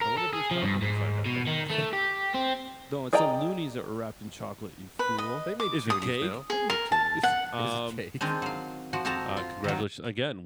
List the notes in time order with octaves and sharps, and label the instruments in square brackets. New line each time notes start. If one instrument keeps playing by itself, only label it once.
[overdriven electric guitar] A#4
A4
G#4
F3
G2
G#2
B2
D#3
A3
G4
C4
[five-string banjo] G#4 D5 D#5 G5 A#5
[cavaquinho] B4
D#5
D6
D#6
G#4
A#4
A5
F#5
[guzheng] D#3 G#3 C4 D4
F#3 F5
F3 F#4
F2 C4 F#4 A5 A#5
F4
D#3 F#3